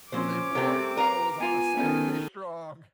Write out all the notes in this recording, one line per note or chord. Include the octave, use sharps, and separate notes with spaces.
A#2 F3 A#3 C4 C#4 C5 D6
C3 A3 C4 G4 A#4
A#4 B4 F5 A#5
B3 F4 G#5
D#3 B3 C#4 A4